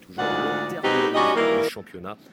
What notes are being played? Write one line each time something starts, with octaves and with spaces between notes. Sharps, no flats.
D2 G#2 F4 D5 F#5
B2 G#3 C4 D#4 F#4 G4
G3 C#4 D4 F#4 G4 D#5
D#3 E3 G3 A#3